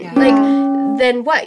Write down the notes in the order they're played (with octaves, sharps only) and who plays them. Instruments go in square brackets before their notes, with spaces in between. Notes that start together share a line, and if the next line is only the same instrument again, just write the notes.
[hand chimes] C#4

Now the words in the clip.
Yeah. Like, then what?